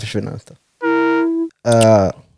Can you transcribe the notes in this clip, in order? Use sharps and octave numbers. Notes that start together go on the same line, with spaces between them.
E4 A#4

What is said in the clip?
försvinner inte. Eh,